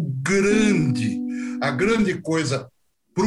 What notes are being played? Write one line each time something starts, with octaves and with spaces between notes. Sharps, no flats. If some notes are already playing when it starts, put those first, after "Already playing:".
B3 D4